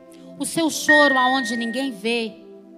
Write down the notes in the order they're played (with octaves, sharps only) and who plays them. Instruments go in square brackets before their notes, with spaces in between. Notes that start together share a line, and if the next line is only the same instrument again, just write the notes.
[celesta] A#6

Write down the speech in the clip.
o seu choro aonde ninguém vê,